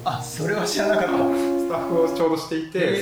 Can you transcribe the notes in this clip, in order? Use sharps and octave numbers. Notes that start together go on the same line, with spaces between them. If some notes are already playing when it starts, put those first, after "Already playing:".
Already playing: D#3 A#3
F4 G#4
D#4 G4
C#4 F4
C#4 F4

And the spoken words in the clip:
あそれは知らなかっ スタッフをちょうどしていへてー。